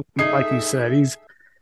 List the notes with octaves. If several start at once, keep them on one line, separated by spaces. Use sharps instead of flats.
D#4 G#4 A4 E5 C7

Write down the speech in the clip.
Like you said, he's